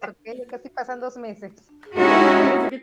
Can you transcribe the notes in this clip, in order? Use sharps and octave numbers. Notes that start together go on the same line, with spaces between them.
G#3 C#4 D#4 E4 F#4 G4